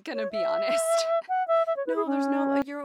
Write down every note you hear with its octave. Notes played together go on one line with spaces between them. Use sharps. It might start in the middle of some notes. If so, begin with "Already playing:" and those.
C#5
E5
F#5
E5
E5
C#5
B4
G#4
C#4